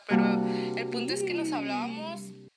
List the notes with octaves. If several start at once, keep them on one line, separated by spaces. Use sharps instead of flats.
C3 G3 A#3 D4 F#4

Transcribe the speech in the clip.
pero el punto es que nos hablábamos